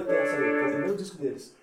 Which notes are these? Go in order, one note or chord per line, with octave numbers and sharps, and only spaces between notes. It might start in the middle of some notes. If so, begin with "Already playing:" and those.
D4 A4 C#5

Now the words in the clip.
80, isso aí. Foi o primeiro disco deles.